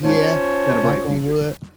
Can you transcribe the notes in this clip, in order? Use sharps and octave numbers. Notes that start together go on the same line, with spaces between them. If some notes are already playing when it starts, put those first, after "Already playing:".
C#4 F4 C5 C#5 A5